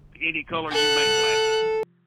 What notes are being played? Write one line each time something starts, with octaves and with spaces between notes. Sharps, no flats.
A4 F#5 F#6